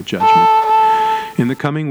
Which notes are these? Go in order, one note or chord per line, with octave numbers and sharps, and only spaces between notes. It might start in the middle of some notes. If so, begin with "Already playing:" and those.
A4
A4